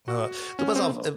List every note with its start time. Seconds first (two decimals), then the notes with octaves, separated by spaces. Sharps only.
0.08 F#4
0.59 C#4
0.76 C4